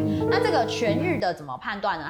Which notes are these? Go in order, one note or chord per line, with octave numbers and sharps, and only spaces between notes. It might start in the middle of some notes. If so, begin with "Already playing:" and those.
Already playing: G#2 D#3
A4
A#4
B4
G#2 E3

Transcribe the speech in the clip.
嗯，那这个痊愈的怎么判断呢？